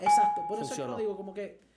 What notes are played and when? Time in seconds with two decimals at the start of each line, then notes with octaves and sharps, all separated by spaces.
0.06 G#5